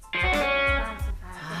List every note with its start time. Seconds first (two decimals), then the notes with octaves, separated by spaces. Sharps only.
0.15 F3
0.23 F#4
0.32 D4
0.41 C#4